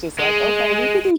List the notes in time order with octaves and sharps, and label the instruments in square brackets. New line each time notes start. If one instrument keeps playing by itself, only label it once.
[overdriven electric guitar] G#3